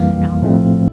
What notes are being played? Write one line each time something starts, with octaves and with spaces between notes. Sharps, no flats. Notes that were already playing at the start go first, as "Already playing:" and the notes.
Already playing: F2 E3 G3 A#3 F5
A2 F3 A3 C4